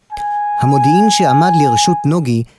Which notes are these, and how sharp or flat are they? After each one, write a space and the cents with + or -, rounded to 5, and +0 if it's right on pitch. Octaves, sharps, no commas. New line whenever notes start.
G#5 -5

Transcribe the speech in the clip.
המודיעין שעמד לרשות נוגי